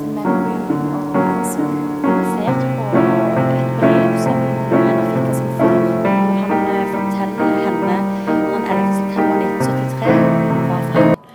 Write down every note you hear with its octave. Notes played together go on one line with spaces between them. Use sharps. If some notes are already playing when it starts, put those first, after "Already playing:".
Already playing: D3
F#3 A#3 C#4
D3
F#3 A#3 C#4
D3
F#3 A#3 C#4
C3
F3 A3 C#4 E4
C3
F3 A3 C#4 E4
C3
F3 A3 C#4 E4
C3
F3 A3 C#4 E4
G3
A#3 D#4 G4
G3
A#3 D#4 G4
G3
A#3 D#4 G4
G3
A#3 D#4 G4
C3
E3 A3 C4 D#4
C3
E3 A3 C4 D#4